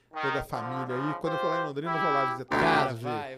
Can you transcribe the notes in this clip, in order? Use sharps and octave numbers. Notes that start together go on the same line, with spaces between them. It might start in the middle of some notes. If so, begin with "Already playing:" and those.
D#3
D3 F3
G#2 C#3 F3
F4 G4 C5
E4 G4
D2 F#3 G4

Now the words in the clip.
toda a família aí. Quando eu for lá em Londrina, eu vou lá visitar a cara, casa de- vai,